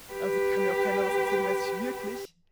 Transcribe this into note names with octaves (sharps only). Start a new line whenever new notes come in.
G4 B4